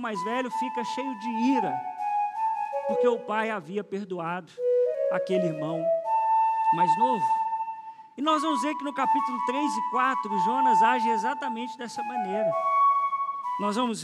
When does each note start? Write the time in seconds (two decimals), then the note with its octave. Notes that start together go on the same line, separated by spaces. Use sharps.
0.15 B5
0.51 A5
0.81 B5
0.88 A5
1.47 A5
1.55 G#5
1.62 F#5
1.99 G#5
2.35 A5
2.55 G#5
2.73 C#5
2.91 B4
4.58 B4
4.86 D#5
4.95 C#5
5.31 D#5
5.68 E5
6.05 A5
8.27 B5
8.37 C#6
8.46 B5
9.00 A5
9.19 C#6
9.37 B5
9.56 A5
9.74 B5
9.93 C#6
10.12 B5
10.29 A5
11.96 G#5
12.14 F#5
12.33 E5
12.51 C#6
13.44 B5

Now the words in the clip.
mais velho fica cheio de ira, porque o pai havia perdoado aquele irmão mais novo. E nós vamos ver que no capítulo 3 e 4, Jonas age exatamente dessa maneira. Nós vamos